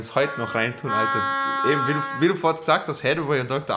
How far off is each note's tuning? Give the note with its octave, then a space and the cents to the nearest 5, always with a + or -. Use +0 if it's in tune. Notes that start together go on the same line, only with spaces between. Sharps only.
C#4 +25
C#4 -25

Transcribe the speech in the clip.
es heute noch reintun, Alter, eben, wie du, wie du vorhin gesagt hast, Hathaway und Dr.